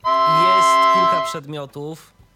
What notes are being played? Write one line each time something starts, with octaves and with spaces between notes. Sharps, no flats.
E5 C6